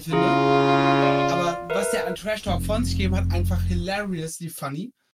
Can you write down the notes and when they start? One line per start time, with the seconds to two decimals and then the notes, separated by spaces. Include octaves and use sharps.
0.13 C#3 E4 F4 G#4 A#5
1.02 D5
1.70 A#4 B4 E5
2.46 F1 F2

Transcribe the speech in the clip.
finde. Ja. Aber was der an Trash Talk von sich gegeben hat, einfach hilariously funny.